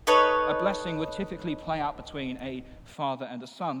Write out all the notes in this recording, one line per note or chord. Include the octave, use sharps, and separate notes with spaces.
D#4 A4 B4 C#5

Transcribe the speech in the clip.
A blessing would typically play out between a father and a son.